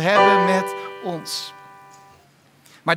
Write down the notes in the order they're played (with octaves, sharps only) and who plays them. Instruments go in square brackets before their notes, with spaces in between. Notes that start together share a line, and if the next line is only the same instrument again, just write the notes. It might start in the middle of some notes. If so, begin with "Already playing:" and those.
[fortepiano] G4 B4 D5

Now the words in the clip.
hebben met ons. Maar